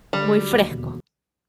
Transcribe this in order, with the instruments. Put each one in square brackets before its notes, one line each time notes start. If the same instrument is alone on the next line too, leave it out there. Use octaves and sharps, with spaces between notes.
[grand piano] D3 [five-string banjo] G3
[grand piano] F#3
D#2
E1